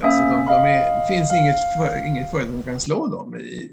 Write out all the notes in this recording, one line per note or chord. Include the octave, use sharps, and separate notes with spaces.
A#3 C#4 E5 G#5
D#5 F5 B5
F5